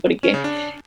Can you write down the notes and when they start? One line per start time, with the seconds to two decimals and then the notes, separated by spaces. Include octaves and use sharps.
0.23 C#4
0.34 C#3
0.44 D4